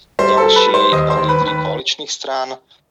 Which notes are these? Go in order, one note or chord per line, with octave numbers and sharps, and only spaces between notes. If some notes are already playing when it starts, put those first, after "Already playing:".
G3 C5 C6
A4 A5
G3
B4 B5
G3
C5 C6
D#2 D#5 D#6
C5 C6
D#2
B4 B5
D#3
B4 B5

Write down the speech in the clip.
ďalší lídry koaličných strán,